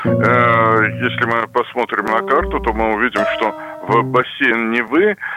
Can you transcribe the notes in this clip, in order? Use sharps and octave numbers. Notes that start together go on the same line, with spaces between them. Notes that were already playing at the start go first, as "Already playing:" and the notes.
G2 A#2 F3 B3 C#5
G3
A#1
D#4 E5
C3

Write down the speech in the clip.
Э, Если мы посмотрим на карту, то мы увидим, что в бассейн Невы